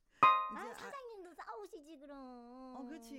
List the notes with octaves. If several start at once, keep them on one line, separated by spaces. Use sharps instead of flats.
C6 D#6